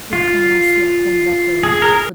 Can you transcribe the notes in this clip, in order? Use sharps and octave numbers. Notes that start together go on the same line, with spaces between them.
F4
G#4
A#4